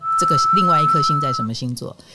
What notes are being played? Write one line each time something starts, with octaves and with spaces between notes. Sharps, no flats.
E6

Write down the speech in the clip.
这个另外一颗星在什么星座，